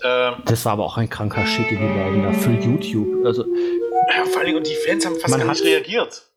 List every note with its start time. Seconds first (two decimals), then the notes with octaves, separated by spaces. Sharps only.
1.35 A3 A4
1.79 C#3 G3
2.26 G3 A3
3.02 F#4
3.44 F4
3.80 A#4
3.93 F#5
4.14 F#4
4.45 D#4
4.61 A#4
4.89 E4
5.09 B4
5.27 A#4
5.42 E4
5.58 G4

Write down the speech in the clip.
Äh, das war aber auch ein kranker Shit, die beiden da für YouTube. Also ja, vor allem und die Fans haben fast gar nicht reagiert.